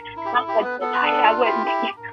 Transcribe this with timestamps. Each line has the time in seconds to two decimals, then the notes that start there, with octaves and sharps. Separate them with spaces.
0.17 E4
0.25 G4
0.33 A4
0.38 E4
0.48 G4
0.60 B3 B4
0.81 B3 A4
0.93 B4
1.02 D4 A4
1.23 F4
1.45 E4 G4
1.66 E4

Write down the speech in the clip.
帮我解答一下问题。